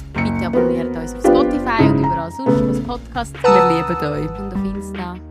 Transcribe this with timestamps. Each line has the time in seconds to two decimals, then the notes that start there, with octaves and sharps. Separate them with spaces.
0.16 F#1 C#7
0.53 B3 C4 F#4 A#4
1.24 F3 B3 C4 D4 F4 G4
1.78 G#2 C#3 D#4 E4
2.04 A#5
2.46 C#3 A3 B3
3.44 B4 F#5 A5 A#5 D#6 E6
4.55 G3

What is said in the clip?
Bitte abonniert uns auf Spotify und überall sonst, wo es Podcasts gibt. wir lieben euch. und auf Insta.